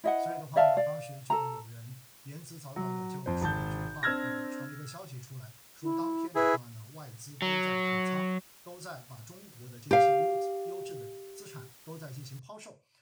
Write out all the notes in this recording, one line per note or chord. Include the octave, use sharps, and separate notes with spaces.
E4 D#5 F#5
D5 E5 F5 A5
D5 F5
A4 A#5
F#3
F2 C5
G#1 A5 G6
C4 D4 E6 F6 G#6 A#6
E4
E4 G#4 B4
F#3
G4 F5